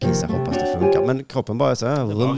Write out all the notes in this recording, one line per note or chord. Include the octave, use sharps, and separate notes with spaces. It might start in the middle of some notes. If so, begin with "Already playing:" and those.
C3 D#3 F3 A#3
C3 A3
C4 D4 F#4 A4 C#5
D2 F4 G4 C#5 G#5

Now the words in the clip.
kissa, hoppas det funkar. Men kroppen bara så här, Det bara rum.